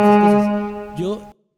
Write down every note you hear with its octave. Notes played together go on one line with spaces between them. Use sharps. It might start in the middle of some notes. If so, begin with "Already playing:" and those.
Already playing: G#3